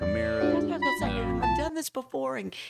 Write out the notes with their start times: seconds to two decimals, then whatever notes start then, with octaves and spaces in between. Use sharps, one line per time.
0.01 E2 D5
0.40 D4 F4 F#4
0.82 B5
1.02 A1 A#3 F5 G5
1.42 B1 F4 A5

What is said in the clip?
Camaros, That's what I was gonna say. no- I've done this before, and